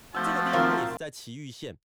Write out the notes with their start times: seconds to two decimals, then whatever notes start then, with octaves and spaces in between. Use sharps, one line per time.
0.15 F3 A3 F#4 A5 E6 G6
0.53 D#3 C4 F4 A#4 C6